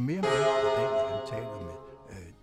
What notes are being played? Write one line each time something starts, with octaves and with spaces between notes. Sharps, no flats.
C3 G#4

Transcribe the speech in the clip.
mere om det, og Daniel han taler med uh,